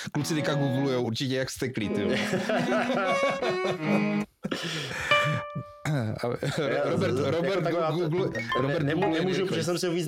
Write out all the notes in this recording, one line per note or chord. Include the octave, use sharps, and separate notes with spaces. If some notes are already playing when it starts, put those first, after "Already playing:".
E2
C#5
G#3 B3
B3
C#5
F#4
D#3 G#3
D5
G#2 D#3
C#3 E4
A#2 A#6 C#7
G1 C6 A6
G1
D#5 F5 G#5